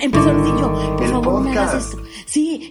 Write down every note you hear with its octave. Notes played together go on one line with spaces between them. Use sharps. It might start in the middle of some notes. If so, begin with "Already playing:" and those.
G#1 G#2 D3 D#3 G3 E4 C#6 D6